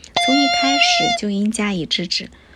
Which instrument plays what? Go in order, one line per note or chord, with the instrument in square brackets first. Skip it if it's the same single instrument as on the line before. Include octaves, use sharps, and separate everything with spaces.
[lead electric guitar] F5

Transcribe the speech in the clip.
从一开始就应加以制止。